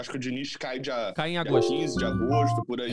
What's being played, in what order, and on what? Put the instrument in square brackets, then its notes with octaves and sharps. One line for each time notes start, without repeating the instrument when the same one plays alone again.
[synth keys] F4 G4 A4 C#5 D#5 G5
B1 F#3 C4 D6 F#6
A#2 F5 C6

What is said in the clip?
Acho que o Diniz cai dia, cai em agosto. 15 de agosto, por aí.